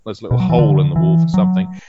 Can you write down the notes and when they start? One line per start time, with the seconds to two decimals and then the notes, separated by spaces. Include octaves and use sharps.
0.31 B2
0.40 F#3
0.50 E3
0.59 D3
0.96 E3
1.34 F#3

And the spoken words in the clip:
There's a little hole in the wall for something,